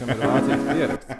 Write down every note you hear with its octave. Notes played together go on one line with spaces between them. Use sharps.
C#3 G#3 B3 C#4 E4